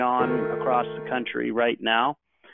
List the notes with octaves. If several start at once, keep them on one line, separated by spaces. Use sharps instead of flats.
D#3 A3 F4 A#4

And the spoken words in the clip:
on across the country right now.